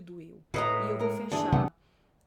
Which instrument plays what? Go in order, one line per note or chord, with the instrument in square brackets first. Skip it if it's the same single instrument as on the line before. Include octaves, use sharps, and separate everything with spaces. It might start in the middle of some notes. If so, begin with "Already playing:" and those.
[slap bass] A2 [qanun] B4 D#5 A#5
[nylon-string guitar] G#3 A#4
[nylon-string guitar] G2 E3 E4 [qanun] D4 G#4
[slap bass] C3 F#3 A3 [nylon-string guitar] B3 G4 F#5